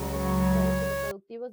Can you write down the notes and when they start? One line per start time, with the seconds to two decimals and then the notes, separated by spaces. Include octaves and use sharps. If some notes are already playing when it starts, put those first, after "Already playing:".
Already playing: C#2 C#3 F#3
0.13 C#5